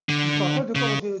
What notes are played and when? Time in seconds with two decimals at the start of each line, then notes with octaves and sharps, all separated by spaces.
0.09 D3
0.75 C#3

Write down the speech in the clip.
Je parle pas de corps de.